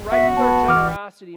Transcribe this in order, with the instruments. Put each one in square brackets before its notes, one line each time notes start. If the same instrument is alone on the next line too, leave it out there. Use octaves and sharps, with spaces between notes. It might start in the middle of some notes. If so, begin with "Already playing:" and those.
[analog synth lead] B3 [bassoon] F#4 [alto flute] E5
[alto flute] B3 [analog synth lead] A5
[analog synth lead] E3 [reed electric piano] D6 F6